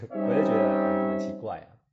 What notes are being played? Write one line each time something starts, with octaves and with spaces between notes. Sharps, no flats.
G3 C4 C#4 D#4 C#5 E5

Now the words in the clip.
我就觉得很很奇怪啊，